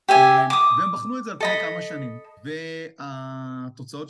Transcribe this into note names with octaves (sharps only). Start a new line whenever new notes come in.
G4 E5 G#5
D6 D#6
A4 D#5 B5